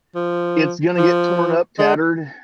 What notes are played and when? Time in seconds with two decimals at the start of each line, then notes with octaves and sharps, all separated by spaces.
0.15 F3
0.97 F3
1.79 G#3